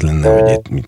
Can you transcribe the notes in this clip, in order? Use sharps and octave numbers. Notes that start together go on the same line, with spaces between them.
A2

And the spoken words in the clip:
lenne, hogy egy, mit